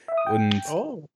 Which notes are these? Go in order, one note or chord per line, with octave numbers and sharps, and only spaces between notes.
E5
D#6
G5